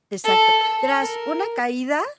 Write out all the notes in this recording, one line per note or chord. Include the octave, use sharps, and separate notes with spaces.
A4
A4
A#4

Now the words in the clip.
Exacto. Tras una caída,